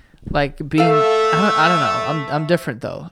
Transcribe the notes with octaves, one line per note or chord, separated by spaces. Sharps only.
A3 A4 E5 F5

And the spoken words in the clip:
like being I don't I don't know. I'm I'm different though.